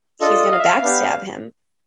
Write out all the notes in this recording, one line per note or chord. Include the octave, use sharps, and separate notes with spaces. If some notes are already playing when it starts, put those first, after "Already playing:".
D4 F4 A4 D#5
F5
E5
F5
B3 D4 G4